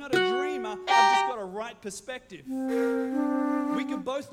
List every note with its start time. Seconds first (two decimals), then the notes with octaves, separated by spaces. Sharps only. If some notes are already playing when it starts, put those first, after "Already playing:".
0.13 F#4 F#5
0.87 G4 A#5
2.46 C4
2.70 A#4
3.12 D4